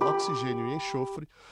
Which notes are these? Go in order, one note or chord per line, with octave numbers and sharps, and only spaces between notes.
G4 B5